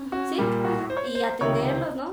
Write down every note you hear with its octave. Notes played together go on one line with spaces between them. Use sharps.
F#4
A#2 G3 A#3 G4
F#4
C5
C#5
C5
C5
C#2 C3 D#3 C#5
C5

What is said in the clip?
¿sí? Ajá. Y atenderlos, ¿no?